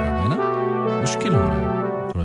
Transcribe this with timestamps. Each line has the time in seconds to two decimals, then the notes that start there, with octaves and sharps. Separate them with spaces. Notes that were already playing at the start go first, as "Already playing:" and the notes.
Already playing: B2 A3 F#4
0.13 F#4
0.37 B2 A3 G4
0.85 B2 F#3 A3 A4
1.32 B2 F#3 A3 G4
1.56 G4
1.79 C3 G3 F#4